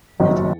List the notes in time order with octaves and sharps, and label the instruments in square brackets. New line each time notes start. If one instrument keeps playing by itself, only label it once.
[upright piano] F#1 F#2 D#3 F#3